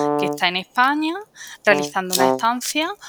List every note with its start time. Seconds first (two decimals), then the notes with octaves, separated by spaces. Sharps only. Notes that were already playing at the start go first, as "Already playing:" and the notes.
Already playing: D3
1.69 D3
2.18 C3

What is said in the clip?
que está en España, realizando una estancia